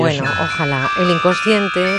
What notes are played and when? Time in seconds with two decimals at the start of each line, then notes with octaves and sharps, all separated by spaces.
0.23 E6 F#6 G#6 A6 D#7 E7
0.50 D7
0.82 D6 G6
1.05 D#6
1.31 F6 A6 D#7
1.85 A6 C#7 D7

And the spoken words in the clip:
Bueno, ojalá. El inconsciente,